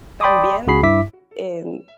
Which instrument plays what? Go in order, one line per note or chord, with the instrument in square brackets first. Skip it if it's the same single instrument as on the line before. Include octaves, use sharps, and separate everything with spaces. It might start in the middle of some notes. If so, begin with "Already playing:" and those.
[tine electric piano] D5 G5 B5 C6 D6 D#6
C#2 C#3 F#4 G#4 B5 C7
G2 E4 E5 D6 B6